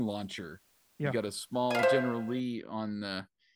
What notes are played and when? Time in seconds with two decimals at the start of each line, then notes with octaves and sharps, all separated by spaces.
1.70 G#5
1.75 F5
1.79 E5
1.83 C5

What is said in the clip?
launcher. Yeah. You got a small General Lee on the